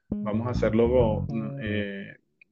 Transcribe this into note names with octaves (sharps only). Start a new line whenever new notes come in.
G#3
G#2
A#1
A2
D2
F#1
C#3
G2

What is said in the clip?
vamos a hacerlo eh,